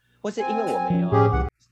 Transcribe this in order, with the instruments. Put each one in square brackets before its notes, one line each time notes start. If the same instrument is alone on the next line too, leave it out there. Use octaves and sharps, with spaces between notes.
[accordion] C4 G#5
[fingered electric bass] F3 C#4
[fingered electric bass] A2 [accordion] C#4 G4 G#4
[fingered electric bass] C2 [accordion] E3 F#5